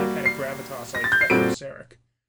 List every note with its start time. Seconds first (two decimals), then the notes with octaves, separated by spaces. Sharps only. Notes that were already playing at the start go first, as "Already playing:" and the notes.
Already playing: G3 A#3 F#4
0.26 C7
0.95 A#6
1.04 A6
1.12 G6
1.21 C7
1.30 A#2 G3 C4 F#4 A4 D7